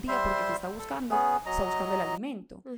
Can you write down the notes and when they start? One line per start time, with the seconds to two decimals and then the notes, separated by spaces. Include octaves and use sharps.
0.08 G3 C5 E5 C6
0.79 A4
1.11 B3 C#4 G#4
1.46 F#3 D#5 A#5